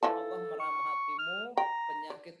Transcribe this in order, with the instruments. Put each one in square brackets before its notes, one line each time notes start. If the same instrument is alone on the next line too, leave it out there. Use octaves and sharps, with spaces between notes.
[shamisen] E3 F3 A5 [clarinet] A4
[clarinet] C#6
F6
[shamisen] G5 [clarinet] A#5
[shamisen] D5